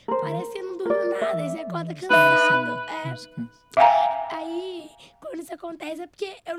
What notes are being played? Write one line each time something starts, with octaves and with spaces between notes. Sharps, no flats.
A#4 C5
A#4 D5
E5
D#4 B4 E5
E5 F5 G5 G#5 A#5